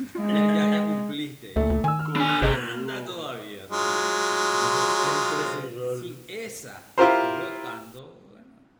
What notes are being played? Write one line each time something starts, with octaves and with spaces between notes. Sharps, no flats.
G#3
D2 A#2 A3
D2
D#3 G#5 E6
F6
D4 G#5
G#1 C3 G#4 D#5
F#3 G#3 F4
E4 F4 G4 A#4 C5